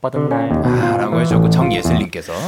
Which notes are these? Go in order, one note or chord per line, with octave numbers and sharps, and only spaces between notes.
D3
C#4
D#2
B2
F4
E3
A1
F4
E2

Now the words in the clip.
받은 날. 아, 라고 해주셨고, 정예슬님께서.